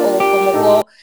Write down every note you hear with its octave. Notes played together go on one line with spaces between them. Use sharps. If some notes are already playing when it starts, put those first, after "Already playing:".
Already playing: A#3 D4 F4 A#4
G4
A2 A3 D#4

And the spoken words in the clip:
o cómo puedo,